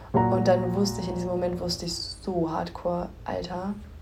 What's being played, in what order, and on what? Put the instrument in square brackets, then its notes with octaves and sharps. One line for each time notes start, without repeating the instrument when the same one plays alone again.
[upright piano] A#2 F#3 F#4 A#5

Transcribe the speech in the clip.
Und dann wusste ich, in diesem Moment wusste ich so hardcore, Alter.